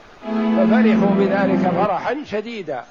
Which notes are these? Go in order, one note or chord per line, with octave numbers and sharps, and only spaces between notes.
A3 B3 E4 G#4
B2 E3 F3 G3 C4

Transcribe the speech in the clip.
ففرحوا بذلك فرحا شديدا.